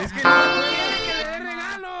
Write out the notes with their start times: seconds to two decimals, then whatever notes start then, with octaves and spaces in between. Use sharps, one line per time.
0.25 F2 D3 F3 A4